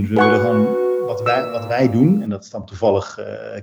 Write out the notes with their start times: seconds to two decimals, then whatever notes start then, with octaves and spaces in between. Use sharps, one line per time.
0.16 F#4 G#4 B4 F#5 C#6
1.26 A#2 E6